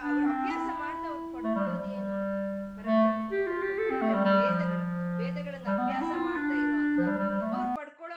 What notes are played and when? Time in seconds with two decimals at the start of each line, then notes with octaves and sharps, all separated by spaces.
0.02 D4
0.26 C4
0.49 E4
1.43 A3
1.55 G3
1.67 F3
1.79 G3
2.85 A3
3.32 G4
3.46 F4
3.62 G4
3.78 A4
3.90 C4
4.01 A3
4.14 G3
4.24 G3
4.48 F3
5.65 G3
5.78 B3
5.89 C4
6.01 E4
6.13 F4
6.36 D4
6.98 F3
7.07 G3
7.18 G3
7.30 G3
7.41 A3
7.53 B3